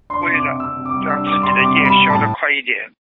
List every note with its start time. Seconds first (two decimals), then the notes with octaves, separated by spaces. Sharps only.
0.10 D4 C6
0.26 C3
0.34 D6
0.43 C3
0.60 C3 E6
0.77 C3
0.85 D6
0.93 G3
1.10 D4 E6
1.27 G3 D6
1.43 G3 C6
1.60 C3 D6
1.76 G3
1.85 B5
1.93 C3
2.10 A2 A5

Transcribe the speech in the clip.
为了让自己的业消得快一点，